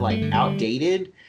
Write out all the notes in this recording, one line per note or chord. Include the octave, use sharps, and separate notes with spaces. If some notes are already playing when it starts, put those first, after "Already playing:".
Already playing: G2
A3
D3
G3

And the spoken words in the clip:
like outdated.